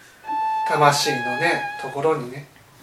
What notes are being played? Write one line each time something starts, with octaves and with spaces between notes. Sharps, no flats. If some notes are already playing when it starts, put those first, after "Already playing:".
A5
G#5